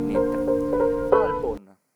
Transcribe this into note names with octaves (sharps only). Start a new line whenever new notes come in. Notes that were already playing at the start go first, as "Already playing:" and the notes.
Already playing: D3 A#3
A#4 C5
A#4 C5
B4
A#4 C5
A4 B4